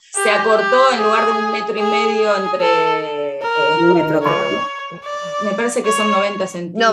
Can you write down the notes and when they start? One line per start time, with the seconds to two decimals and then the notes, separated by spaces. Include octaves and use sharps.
0.16 G4
0.57 G4
0.98 G#4
1.79 G#4
2.20 G#4
2.60 A4
3.42 A#4
4.23 C#5
5.04 D5
5.85 C#5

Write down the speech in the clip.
se acortó en lugar de un metro y medio entre... un metro. Eh, me parece que son 90 centímetros.